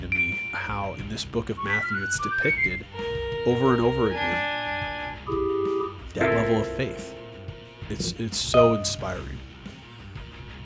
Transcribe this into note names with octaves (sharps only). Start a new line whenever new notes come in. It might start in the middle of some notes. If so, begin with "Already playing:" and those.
D7
C#6
B6
F6
F#6
D6
G6
C#7
C7
A#4
D4 G#5
E4 G4 G#4
C4 E4 F4 A4 A#4 C5
D#5